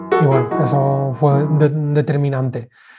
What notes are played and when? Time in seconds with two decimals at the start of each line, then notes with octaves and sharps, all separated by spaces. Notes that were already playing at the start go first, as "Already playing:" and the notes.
Already playing: F#2 E3
0.11 F#4 A4
0.31 E4 G#4
0.51 F#2 E3 D#4 F#4
1.31 F#2 C#3 E3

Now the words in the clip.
bueno, eso fue determinante.